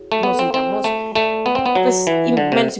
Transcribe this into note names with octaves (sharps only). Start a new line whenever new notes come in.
A3
B3
C4
C4
A3
A3
B3
C4
B3
F#3
E3
D3
C3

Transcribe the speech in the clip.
nos sintamos pues menos